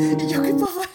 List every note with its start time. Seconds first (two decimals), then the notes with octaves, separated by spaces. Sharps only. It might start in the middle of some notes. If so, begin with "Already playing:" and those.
Already playing: D#3
0.12 D#3
0.34 C#4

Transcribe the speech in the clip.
y yo qué papá.